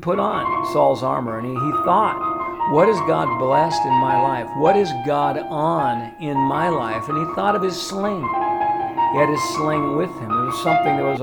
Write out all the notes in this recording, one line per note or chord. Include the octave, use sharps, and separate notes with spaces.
C#6
C#6
C6
C#6
C#6
D#6
D#6
C#6
C6
D#6
C6
A#5
C6
C#6
C6
A#5
G#5
A#5
G#5
G5
G5
G#5
A#5
C#6
C#6
C#6
D#6
C#6
D#6
C#6
C6
G5
G#5
G#5
G5
A#5
C6
C6
C#6
C#6
D#6
C#6
F5
G5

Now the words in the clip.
put on Saul's armor. And he, he thought, what is God blessed in my life? What is God on in my life? And he thought of his sling. He had his sling with him. It was something that was